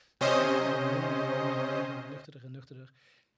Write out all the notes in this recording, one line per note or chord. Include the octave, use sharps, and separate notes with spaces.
C3 C#4 C5 D#5